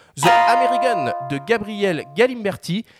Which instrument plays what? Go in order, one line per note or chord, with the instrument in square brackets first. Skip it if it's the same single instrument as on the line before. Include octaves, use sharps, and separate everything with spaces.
[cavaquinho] F4 D#5 A#5 B5